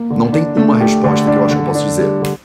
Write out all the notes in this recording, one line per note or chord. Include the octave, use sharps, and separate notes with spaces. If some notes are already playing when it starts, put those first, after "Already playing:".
Already playing: A#3
D3
D4
A3
G4
D3
D4
D3
D4
G3
D3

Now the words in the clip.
Não tem uma resposta que eu acho que eu posso dizer.